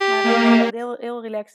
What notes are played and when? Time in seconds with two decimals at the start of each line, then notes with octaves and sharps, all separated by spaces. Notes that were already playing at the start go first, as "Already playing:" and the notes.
Already playing: G4
0.23 A#3